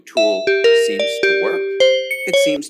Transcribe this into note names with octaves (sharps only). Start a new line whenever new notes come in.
E5
G4
A#4
D5
G4
C5
C#7
C#5